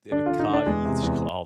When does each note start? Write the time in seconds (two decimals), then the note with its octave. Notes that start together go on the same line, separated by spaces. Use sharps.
0.11 D3 D4
0.26 D3 F4
0.39 D#4
0.48 D3
0.53 D4
0.66 E2 G#3
0.85 C3
1.03 E2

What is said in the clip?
eben KI, das ist klar,